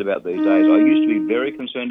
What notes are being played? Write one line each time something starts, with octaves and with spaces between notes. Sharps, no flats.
D#4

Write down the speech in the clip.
about these days. I used to be very concerned